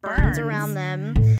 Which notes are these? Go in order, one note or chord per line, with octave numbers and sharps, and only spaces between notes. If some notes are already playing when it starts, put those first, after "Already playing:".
C3
D3
A2